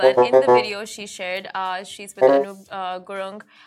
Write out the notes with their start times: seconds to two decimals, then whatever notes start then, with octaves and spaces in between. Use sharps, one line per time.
0.02 C3
0.17 B2
0.33 C3
0.47 B2
2.21 C3
2.28 C#3